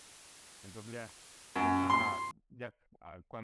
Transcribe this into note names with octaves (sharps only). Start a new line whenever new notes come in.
F#2
C6